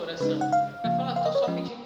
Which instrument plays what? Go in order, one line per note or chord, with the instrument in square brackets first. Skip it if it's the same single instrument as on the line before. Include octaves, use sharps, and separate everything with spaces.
[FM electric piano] C#3 G#3 D#4 B4
F#5
F5
C#3 F3 A#3
F5
D#5
C#5
F3 G#3 C#4 D#5